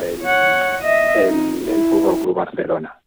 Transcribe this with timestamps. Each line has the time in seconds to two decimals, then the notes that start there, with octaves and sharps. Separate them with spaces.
0.24 C#5 F#5
0.83 D#5 E5
1.28 D#4
1.64 E4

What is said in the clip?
el, el, el Fútbol Club Barcelona.